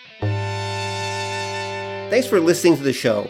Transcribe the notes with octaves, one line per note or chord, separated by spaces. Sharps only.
G#2 G3 F4 F#5 A5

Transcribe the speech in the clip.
Thanks for listening to the show.